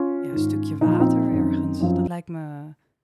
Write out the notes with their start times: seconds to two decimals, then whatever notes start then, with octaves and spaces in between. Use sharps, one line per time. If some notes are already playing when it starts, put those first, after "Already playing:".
Already playing: C#4 F4
0.32 G#2 D#3
0.81 A#2 D#4
0.86 F3 F4
1.00 C4 D#4
1.32 F#2 D#3
1.80 F#2 F3